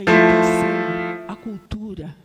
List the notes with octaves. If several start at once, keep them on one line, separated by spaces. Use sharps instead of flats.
F3 A3 E4